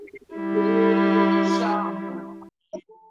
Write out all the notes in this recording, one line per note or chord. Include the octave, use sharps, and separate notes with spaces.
G3 E4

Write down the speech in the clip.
deixa